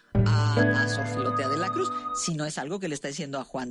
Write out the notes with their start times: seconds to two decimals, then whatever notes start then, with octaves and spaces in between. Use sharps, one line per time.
0.15 A2 D3 G3
0.57 A3 B3 D4 G#6
0.96 F5
1.15 D#6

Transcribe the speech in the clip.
a, Sor Filotea de la Cruz, sino es algo que le está diciendo a Juan